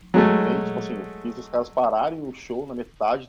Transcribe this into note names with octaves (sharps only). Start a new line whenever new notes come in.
F#3 G#3 A3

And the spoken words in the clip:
no meio, tipo assim, fiz os caras pararem o show na metade,